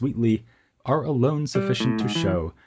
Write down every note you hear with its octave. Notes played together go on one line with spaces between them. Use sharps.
G3
A2
G#2
E3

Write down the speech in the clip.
Wheatley are alone sufficient to show